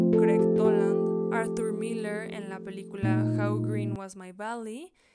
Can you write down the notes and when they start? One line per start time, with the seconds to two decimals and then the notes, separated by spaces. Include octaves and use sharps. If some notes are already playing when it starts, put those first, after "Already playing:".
Already playing: F3 A3 C4
0.13 A4
0.39 G4
0.56 A4
0.65 G4
3.03 A#2 A3 D#4